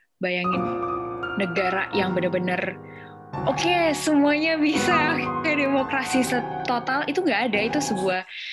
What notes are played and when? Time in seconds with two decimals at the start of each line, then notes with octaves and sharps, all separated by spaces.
0.44 D#6
0.53 C2 A#2 F3 D6
0.83 D6
0.88 D#6
1.23 F6
1.58 E6
1.93 G#2 D#3 G3 B3 A#5
3.33 D2 D3 F#3 A5
3.51 G5
3.56 G#5
3.80 G#5
4.74 G#2 D#3 F#3 B3
4.91 D#6
5.26 C6
5.78 A5
6.06 F#5
6.13 C3 D#3 F#3 G5
6.27 G5
6.36 G#5
6.51 F#5
6.60 G5
7.53 C3 D#3 F#3 B3 G5
7.70 G#5
7.81 G#5
7.88 G5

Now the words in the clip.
bayangin negara yang bener-bener oke okay, semuanya bisa kayak demokrasi total itu nggak ada itu sebuah